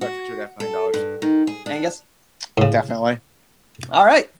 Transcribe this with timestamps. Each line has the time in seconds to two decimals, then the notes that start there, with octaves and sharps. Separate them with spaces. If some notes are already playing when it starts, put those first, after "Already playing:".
0.01 F#4
0.60 A4
0.94 G2
1.22 D#3
1.47 G#4
1.66 D4
2.58 A2 C#3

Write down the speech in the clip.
back for two and a half million dollars. Angus? Definitely. All right.